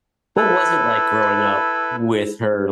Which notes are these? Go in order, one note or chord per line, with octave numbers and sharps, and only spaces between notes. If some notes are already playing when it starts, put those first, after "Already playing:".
E4 A4 B4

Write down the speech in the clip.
What was it like growing up with her?